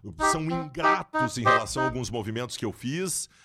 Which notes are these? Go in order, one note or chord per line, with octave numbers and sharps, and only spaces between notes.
D#4 G4
C4
D#4 G4
D#4
G4 C5 D#5
D#4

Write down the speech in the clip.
são ingratos em relação a alguns movimentos que eu fiz,